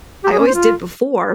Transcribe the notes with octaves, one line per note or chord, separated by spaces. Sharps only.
G4
G#4
C#4
C5
F4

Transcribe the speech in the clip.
I always did before